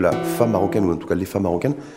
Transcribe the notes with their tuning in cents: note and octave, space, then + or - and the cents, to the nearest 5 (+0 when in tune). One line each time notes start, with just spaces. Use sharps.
E3 +30 F#4 +0